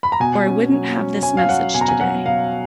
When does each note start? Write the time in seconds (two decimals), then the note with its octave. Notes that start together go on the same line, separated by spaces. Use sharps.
0.03 B5
0.12 A#5
0.20 B2 G#5
0.46 C#4
0.72 F#3
0.97 C#4
1.22 C#4 G#5
1.37 F5
1.49 F#3 F#5
1.74 B2 G#5
1.81 A#5
1.88 G#5
2.00 F#3 F#5
2.26 B2 F5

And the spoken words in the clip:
or I wouldn't have this message today.